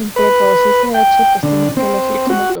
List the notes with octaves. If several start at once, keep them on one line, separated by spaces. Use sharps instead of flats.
B4
G5
D3
C4
F#4